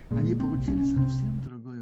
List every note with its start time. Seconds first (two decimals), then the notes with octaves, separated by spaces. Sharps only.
0.11 A#2 G#3
0.40 C4
0.54 C2
0.68 C#4
0.96 C3 C4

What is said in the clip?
они получили совсем другой